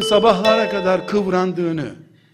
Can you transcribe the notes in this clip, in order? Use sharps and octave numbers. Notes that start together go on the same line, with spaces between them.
A4
C5 D#5 A5